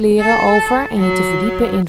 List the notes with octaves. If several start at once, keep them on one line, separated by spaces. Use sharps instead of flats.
A4
F#3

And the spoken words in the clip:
leren over en je te verdiepen in